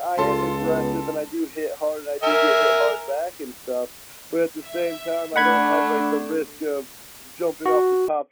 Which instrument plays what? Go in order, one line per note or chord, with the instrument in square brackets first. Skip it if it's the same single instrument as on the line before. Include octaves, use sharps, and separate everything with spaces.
[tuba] C#2 [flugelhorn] F4 [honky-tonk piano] A4 C6
[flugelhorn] B3
[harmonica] A#4 E5 G#5
[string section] E5
[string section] A3 D4 [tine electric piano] F#5 B5 G#6
[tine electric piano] F#4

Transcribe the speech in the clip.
I am aggressive and I do hit hard and I do get hit hard back and stuff. But at the same time I don't have like the risk of jumping off the top